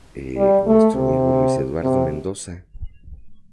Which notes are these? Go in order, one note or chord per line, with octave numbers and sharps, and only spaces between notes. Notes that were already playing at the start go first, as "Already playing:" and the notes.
G3
A3
C3
C3